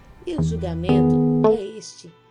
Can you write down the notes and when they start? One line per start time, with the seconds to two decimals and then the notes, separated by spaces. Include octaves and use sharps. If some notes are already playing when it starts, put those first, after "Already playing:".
0.38 E2
0.89 D#3 B3 G#4
1.44 A3